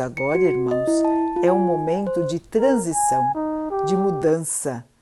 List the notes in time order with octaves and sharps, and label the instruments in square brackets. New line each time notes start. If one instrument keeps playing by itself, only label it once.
[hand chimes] C#7
F#4
D#5
E4
A5
F4
G#5
C5
[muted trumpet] A#4
G#5
D#4
G4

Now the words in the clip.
agora, irmãos, é um momento de transição, de mudança,